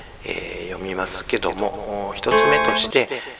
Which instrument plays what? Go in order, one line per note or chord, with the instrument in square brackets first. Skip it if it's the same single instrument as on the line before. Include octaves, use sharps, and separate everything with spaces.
[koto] A3 [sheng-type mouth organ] C5 G#5 C#6